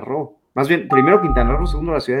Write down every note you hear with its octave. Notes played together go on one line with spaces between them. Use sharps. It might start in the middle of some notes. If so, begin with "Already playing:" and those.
G5 D#6
F#1